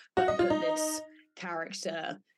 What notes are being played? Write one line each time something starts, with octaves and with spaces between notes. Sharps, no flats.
F#4
D#5
F4
D#4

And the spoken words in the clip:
but put this character